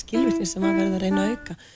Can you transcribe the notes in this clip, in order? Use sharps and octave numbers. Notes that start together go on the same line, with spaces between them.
E4
E4
D4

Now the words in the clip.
skilvirkni sem var verið að reyna að auka.